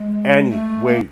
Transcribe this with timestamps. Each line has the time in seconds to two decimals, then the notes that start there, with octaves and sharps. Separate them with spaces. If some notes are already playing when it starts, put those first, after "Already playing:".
Already playing: G#3
0.49 A3
0.86 A#3